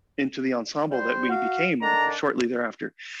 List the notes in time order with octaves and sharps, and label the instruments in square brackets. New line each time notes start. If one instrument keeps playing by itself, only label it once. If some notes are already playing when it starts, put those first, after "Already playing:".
[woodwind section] G3 C5
F#4 F5
[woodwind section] D3 D#3 D4 [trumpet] A#5